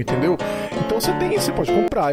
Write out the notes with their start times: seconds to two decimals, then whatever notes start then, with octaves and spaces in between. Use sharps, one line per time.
0.08 F2 D3 F#3
0.39 F2 D3 G#3
0.72 F3 A3 C#4
1.03 D3 F#3 A3
1.35 D2 C#3 F3
1.68 F3 A3 F4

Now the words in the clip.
entendeu? Então você tem, você pode comprar.